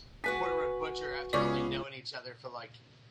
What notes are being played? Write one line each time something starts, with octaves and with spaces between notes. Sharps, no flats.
F#4 B4 G#5 B6
C#2 B3 C#4 G#4 D5 C#6 D6